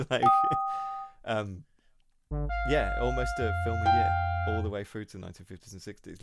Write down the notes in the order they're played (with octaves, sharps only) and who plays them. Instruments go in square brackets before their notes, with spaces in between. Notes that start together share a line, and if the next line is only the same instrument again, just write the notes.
[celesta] G5 D#6
[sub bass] G#1 [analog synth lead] D3
[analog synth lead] F5
[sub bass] F2
[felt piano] G5